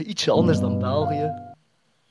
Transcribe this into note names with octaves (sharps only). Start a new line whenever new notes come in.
G2 B2
F5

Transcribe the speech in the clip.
Ietsje anders dan België.